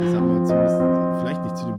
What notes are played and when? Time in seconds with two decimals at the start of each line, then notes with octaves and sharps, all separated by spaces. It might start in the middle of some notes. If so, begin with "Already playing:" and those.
Already playing: F3
0.19 C4
0.49 C4 C5 D#5
0.80 C4